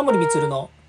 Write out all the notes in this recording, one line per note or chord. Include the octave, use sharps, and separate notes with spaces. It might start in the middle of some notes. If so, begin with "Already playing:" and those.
A#4